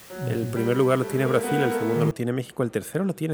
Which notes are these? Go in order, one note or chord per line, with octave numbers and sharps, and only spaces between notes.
F#3
G3
A3
G#3
A3
A#3
B3
A#3
A#3
A3
D#3 G#3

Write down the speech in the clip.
el primer lugar lo tiene Brasil, el segundo lo tiene México, el tercero lo tiene